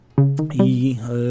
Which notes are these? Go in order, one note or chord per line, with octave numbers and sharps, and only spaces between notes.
C#3
D#3
G3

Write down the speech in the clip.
I